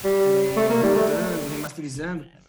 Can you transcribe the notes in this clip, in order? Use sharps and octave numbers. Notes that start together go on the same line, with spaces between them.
G3
A3
A#3
G3
A3